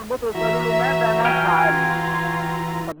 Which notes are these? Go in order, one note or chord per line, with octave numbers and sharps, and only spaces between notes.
E3 F#4 E5 A#5
F4 F5 G5 G#5